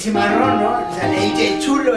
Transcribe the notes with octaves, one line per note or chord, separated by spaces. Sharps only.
F4 G#4
D#4 G4
F4 G#4
D#4 G4
D#4 G4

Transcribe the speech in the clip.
cimarrón, ¿no? O sea, el, el chulo,